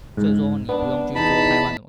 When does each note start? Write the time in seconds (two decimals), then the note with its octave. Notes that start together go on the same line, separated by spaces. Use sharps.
0.17 G#2
0.69 B3 D4
1.15 E2 D#4 A5 B5